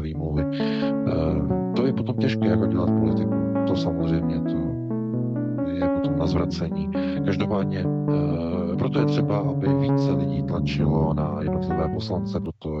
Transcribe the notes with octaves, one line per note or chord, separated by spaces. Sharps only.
D3
C#4
A3
C#4
B2
F#3
F#3
A3
A2
A2
A2
C#4
A2
G3
C#4
C#4
E3
E3
B3
E4
B2
A3
B2
D4
C#4
C#4
D3
F#3
E2
G3
C#4
D3
G3
D3
D3
D3
B3
G3
D3
D3
C#3
C#3
C#3
C#3
G3
D2
D2
D2
F#3
G2
F#3
F#4
A2
G3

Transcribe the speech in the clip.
výmluvy. Eh, to je potom těžké jako dělat politiku. To samozřejmě, to je potom na zvracení. Každopádně proto je třeba, aby více lidí tlačilo na jednotlivé poslance, proto